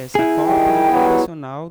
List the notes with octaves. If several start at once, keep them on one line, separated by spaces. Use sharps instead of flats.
E4 G#4
D#3 G3 G5
F#3 G3 B3